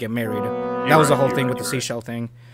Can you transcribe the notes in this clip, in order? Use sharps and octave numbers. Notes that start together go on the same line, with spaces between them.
F#3 A#3 B3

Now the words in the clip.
get married. You're that was the whole thing right, with the you're right. seashell thing.